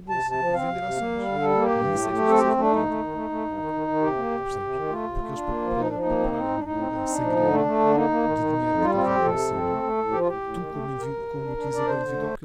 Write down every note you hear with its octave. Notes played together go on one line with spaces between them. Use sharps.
C3 A5
C3
A5
F3
C4 F5
C3
C3
A#3
G3
D3
G3 A4
A#3
G4
G2
A2
A3
A3
C4 A4
A3 G4
A3 D4
G2 D#4
A3
D#3
A3
A3
G2
D#3
D#3
D#3
C3 G4
A#3
C3
C3
C3
D#3
A3 F4
C3
A3
D4
A#3
F3
F3 D#4
F3 D4
D#4
A#3
C4
C4
A2
D4
A2 D#4
C4
C4
D4
F3
D3
A3 D4
A3
D3
A#3 D#4
A#3
D#3
D#3
F2
F2
G3 F4
C4 F4
G4
F2
C3 A4
F2
C4
A3
A3
A2
F3 G4
F4
A2 G4
A2
D#3
A3
C3
C3 A#4
C3
C3
D4
D4
D4 D5
D3 C5
D3
A3